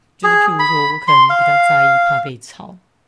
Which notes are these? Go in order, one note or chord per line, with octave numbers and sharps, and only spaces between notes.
G#4
B5
C6
F5